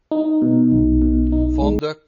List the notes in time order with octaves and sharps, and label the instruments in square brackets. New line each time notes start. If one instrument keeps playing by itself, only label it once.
[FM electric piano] D#4
B2
B1
B2
D#4
G#3